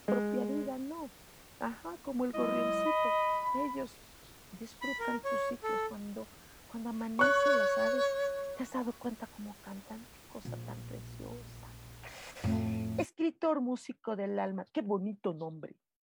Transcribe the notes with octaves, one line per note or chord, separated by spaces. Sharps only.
G#3
F#3 G#3 E4 D#5
B5
B5
A#4
C#5
A4
C#5 C#6 F#6
A#1
F2 A2